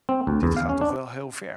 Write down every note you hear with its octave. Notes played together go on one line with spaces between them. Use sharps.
C4
D2
E2
F5
C#4
D4